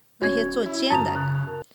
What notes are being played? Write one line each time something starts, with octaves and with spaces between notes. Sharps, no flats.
D1 C#4 F#4 C#5 G#6
E4
F#2 C#3 A5 A#5 D#6 A6 F7
F#6
A#4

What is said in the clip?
那些作奸的人，